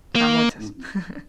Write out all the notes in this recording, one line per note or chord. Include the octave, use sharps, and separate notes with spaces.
A#3